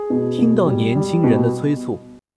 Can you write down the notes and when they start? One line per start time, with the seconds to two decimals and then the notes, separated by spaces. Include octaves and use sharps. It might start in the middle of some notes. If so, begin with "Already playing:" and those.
Already playing: G#4
0.10 B2
0.38 B2
0.66 G3
0.95 G3
1.24 B2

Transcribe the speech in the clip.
听到年轻人的催促，